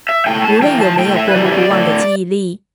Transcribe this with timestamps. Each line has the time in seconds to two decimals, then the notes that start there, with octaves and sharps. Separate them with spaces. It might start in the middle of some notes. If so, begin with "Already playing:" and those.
0.09 E5
0.26 A2 G5
0.45 A5
0.62 E3 G3 G5
0.81 A5
0.98 A2 G5
1.16 E5
1.28 B4
1.34 E3 G3 D5
1.46 E5
1.52 D5
1.71 A2